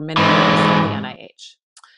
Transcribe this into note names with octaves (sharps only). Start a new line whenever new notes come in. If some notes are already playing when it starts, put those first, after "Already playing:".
G#2 E3